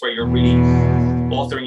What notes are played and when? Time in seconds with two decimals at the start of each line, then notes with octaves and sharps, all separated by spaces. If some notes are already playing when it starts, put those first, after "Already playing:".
0.21 E2 B2